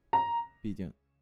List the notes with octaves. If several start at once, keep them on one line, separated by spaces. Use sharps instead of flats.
A#5